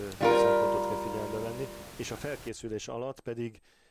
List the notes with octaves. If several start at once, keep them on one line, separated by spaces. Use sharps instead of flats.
G3 F4 A#4